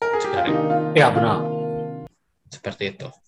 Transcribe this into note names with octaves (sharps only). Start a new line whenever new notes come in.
A#4
G#4
G4
F4
C3 D#3 A#3 D4 D#4
F4
C3 D#3 A#3 D4 F4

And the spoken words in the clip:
sebenarnya. Iya benar. Seperti itu.